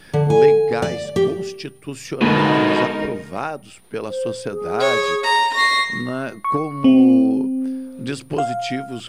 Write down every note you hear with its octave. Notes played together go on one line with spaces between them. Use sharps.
D3
G#5
D5
G4
G#2 B2 D3 G#3 D#4 A#4
C5
G#4
C#5
A#5
C#6 A#6 C7
C#6
C4
F5